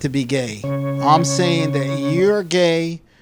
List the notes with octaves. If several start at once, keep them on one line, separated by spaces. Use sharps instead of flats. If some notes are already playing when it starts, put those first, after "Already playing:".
C#3 C#5